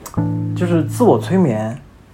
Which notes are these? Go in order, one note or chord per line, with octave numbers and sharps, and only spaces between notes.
A2 E3 D4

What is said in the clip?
就是自我催眠，